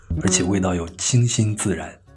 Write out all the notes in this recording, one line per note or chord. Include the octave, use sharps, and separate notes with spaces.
E2
D#3
F#3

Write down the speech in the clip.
而且味道又清新自然，